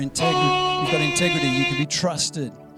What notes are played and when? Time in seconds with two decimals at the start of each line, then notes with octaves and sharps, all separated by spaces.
0.18 F#4
0.85 F4